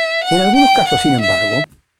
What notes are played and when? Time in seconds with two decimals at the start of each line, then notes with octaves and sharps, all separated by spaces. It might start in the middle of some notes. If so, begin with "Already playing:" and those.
Already playing: E5
0.24 F#5
0.56 G5
0.88 F#5
1.21 E5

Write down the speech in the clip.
En algunos casos, sin embargo,